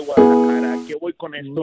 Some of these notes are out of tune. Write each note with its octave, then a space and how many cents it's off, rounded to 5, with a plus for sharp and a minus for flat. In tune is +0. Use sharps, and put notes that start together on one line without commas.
B3 -15 E4 -5 G#4 +0